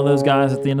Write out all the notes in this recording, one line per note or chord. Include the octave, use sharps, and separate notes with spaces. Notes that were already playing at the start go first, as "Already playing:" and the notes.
Already playing: C#3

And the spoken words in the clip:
of those guys at the end